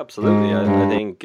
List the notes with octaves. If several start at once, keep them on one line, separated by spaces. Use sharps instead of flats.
G#2
G2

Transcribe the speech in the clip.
absolutely. I, I think